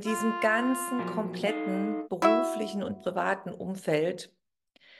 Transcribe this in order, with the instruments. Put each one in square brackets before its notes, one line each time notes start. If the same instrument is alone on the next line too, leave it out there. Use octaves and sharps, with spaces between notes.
[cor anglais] F4
[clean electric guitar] A#2 F3 F#3
D#4 A4 F5
[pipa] E4 F#4 E5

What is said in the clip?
diesem ganzen kompletten beruflichen und privaten Umfeld